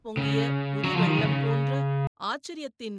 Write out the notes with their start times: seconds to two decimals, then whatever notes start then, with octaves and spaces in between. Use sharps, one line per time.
0.17 C#3
0.83 F#3
0.95 F3
1.07 D#3
1.19 C#3